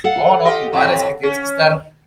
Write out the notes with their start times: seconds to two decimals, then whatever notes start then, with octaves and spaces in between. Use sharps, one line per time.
0.04 A4 F5 F#5
0.45 F4 G4 D#5
0.73 F2 A2
1.23 C#4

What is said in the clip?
No, no, compadre, es que tienes que estar